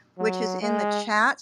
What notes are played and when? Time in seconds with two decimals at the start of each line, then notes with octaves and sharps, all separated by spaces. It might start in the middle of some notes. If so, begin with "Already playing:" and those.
0.19 F#3
0.61 G#3